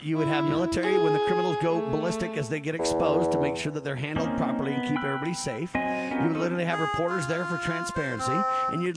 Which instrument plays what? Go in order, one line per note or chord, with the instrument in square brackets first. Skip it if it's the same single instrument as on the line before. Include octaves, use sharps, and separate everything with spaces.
[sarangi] E4
G#4
A3
[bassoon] E2
[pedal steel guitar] A#3 C4 C#4 D#4
B3
G5 B5 E6 F#6
F#3 C4 D#5 G#5
B3 C#4 F4 G4 A#4
C4 C#4 D#4 A4
[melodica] G#4
F4
C5
C4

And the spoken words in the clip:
you would have military when the criminals go ballistic as they get exposed to make sure that they're handled properly and keep everybody safe. You would literally have reporters there for transparency, and you'd